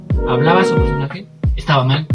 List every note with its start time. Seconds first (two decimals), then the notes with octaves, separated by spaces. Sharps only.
0.17 A3 B3 D4 F#4 A4 A#4